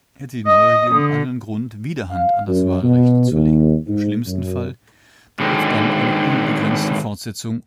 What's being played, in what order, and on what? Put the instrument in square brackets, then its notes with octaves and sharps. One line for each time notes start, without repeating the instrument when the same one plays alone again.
[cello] D#5 [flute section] D#6
[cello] D3
[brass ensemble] F5
F#2
B2
D#2
G#2
F#2
[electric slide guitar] G#2 D3 D#3 F#3